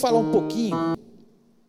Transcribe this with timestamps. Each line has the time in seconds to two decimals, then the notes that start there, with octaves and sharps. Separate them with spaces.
0.09 D#3
0.71 E3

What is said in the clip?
falar um pouquinho